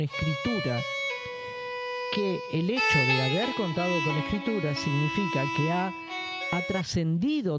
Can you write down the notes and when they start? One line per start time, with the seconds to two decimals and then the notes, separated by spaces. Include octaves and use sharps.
0.11 C#5
0.45 D5
0.77 C#5
1.10 B4
2.76 A4
3.10 G#4
3.43 E4
3.76 E4
4.09 C#4
4.43 C#4
4.76 E4
6.08 F#4
6.41 C#5